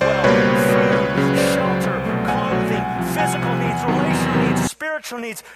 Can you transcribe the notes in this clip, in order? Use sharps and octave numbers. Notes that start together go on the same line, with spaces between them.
C#2 C5 D5
B2 G3 A#3 B4 C#5
C#2
B2 G3 A#3
C#2 B4 C#5
C#3 F#3
C#2 C5 D5
C#3 F#3
C2
B2 F#3 A3
C2 F#5 G#5
B2 F#3 A3
C2
C3 F3
C2 F#5 G#5
C3 F3
E2
C3 D#3 F#3 B3
E2
C3 D#3 F#3 B3